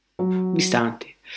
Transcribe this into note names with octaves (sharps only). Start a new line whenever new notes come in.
F#3